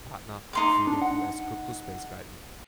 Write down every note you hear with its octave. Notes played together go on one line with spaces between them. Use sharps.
D#4 C6 D6
D4
F#5